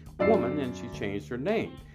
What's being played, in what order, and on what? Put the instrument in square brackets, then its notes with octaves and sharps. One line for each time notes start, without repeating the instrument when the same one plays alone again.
[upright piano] F#2 D5 E6 C7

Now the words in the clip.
woman, and she changed her name.